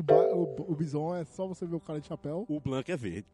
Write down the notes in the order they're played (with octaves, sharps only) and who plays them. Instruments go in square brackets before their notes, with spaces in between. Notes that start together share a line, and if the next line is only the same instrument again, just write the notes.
[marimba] G4 A4 B4 C#5 E5 F5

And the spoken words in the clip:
O, ba- o, o Bison é só você ver o cara de chapéu. O Blanc é verde.